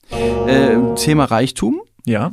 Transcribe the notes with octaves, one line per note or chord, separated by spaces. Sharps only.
C#2 F#2 A#2 A#3